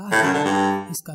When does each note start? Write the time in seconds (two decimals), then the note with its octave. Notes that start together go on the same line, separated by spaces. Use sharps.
0.12 A2
0.23 F#2
0.34 D3
0.45 G2